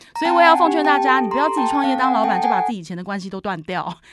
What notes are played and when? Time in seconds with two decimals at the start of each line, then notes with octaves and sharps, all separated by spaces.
0.16 A#5
0.25 C4 G5 A5
0.45 F#5 G#5
0.65 G4
0.85 G5 A5
1.05 A4
1.31 A#5 C6
1.45 A4
1.57 G5 A5
1.84 C4 F5 G5
2.04 F#5 G#5
2.24 A4 G5 A5
2.44 F#5 G#5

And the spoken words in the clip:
所以我也要奉劝大家，你不要自己创业当老板，就把自己以前的关系都断掉。